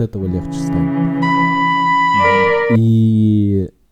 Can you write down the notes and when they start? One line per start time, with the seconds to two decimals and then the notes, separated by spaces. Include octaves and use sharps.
0.21 C#3 E3
1.23 B5
2.19 A#4 D5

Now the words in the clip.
этого легче станет. Угу. И